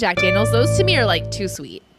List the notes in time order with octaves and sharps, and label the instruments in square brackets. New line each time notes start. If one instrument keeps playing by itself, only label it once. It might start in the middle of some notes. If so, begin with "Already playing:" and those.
[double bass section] A1 [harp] D5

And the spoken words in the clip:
Jack Daniels. Those to me are like too sweet.